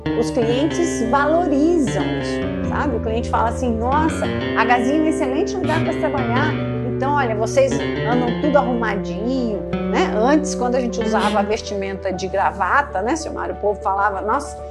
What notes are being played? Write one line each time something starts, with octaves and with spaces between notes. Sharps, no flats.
D#3
D3
C#3
C3
D3
C#3
C3
F#2
E2
F2
F#2
A#2
C3
A#2
B2
C3
A#2
C#3
C3
B2
C#3
C3
D3
E3
F3
F3
F#3
A3
G#3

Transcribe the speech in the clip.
os clientes valorizam isso, sabe? O cliente fala assim: nossa, a Gazinha é um excelente lugar para trabalhar. Então, olha, vocês andam tudo arrumadinho, né? Antes, quando a gente usava a vestimenta de gravata, né, Mário, o povo falava, nossa,